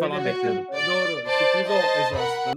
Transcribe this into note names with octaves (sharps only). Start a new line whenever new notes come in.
F#4
D5
C5 D5 A5
C5 D#5 A5
A#4 F#5 B5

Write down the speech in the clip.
falan bekliyordum. Doğru. Sürpriz o esasında